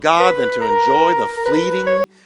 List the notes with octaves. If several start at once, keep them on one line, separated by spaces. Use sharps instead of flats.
B4
A#4
A#4
B4
C#5